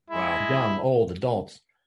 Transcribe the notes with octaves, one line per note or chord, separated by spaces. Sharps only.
G#3 E4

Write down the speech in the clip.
Wow. Young, old, adults.